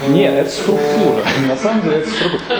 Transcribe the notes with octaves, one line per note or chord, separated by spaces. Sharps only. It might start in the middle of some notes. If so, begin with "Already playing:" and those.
Already playing: C#3
D3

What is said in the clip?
Нет, это структура. На самом деле это структура.